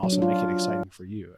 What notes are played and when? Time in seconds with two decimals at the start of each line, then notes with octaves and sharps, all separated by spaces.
0.03 F#3
0.13 D4
0.22 F4